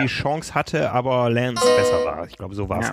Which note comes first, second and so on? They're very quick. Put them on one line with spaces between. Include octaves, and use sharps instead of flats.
F4 B3 D#4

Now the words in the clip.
die Chance hatte, aber Lance besser war. Ich glaube, so war es ja.